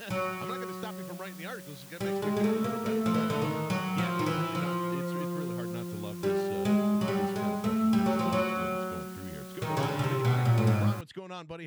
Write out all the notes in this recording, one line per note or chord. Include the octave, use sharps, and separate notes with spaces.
F#3
G3
G#3
G#3
A3
A#3
A3
F3
E3
D3
D#3
F#3
F3
D#3
E3
F3
G3
G#3
F#3
G3
G#3
A3
G3
F#3
F3
F#3
D#3
C#3
D3
C#3
C3
B2
A#2
A2
G#2